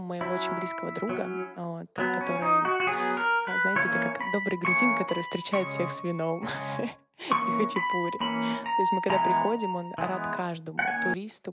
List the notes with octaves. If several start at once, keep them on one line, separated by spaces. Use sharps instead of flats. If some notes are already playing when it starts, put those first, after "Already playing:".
F#3 C#4 E4
F#3 C#4
F#3 B3
C#4
D#4
F#4
F#4
F#3 B3 G#4
A#4
B4
E3 A#3 C#4 C#5
B5
E3 A#3 C#4 C#6
B5
C#3 G#3 C#4 C#6
C#3 G#3 C#4
E3 A#3 C#4 C#6
B5
E3 A#3 C#4 B5
A#5
E3 G#3 B3 A#5
E3 G#3 B3
F#5
D#3 A#3 C#4 G#5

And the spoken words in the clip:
моего очень близкого друга, вот, который а, знаете, это как добрый грузин, который встречает всех с вином и хачапури. То есть мы когда приходим, он рад каждому туристу,